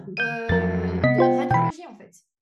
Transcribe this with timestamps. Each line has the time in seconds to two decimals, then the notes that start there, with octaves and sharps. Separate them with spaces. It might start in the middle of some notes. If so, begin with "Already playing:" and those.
0.17 G6 D#7
0.49 F2 F3 F#3 A#4 A6
1.03 C3 B3 D#5 B6
1.18 F4 C5 G5
1.51 B2 E3 G5 B5